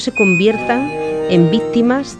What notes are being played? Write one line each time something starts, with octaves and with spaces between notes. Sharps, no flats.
D#7
B2 G#5
D#3
A#5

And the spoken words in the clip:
se conviertan en víctimas